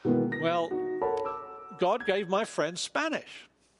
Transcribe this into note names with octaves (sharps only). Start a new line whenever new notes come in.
B2 D#3 E3 G#3 A#3 B3
A#6
D#4 F#4
A4 A#4 C#5 F#5 A5 B5
D6 E6
G#6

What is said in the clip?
Well, God gave my friend Spanish.